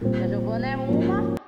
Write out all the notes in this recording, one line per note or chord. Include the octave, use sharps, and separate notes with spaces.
A#2 G3 C4
G#2 F3 A#3 C#4 F#4